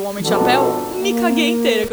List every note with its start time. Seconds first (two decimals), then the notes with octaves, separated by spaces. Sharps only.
0.24 G#1 F2 B2 D4 F#4 A4
0.99 A#3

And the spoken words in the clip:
um Homem de Chapéu, me caguei inteira. Que